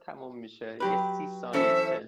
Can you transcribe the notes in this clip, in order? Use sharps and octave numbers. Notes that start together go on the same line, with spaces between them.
F#3 G4 B4
E3 C#4 A4 C5 E5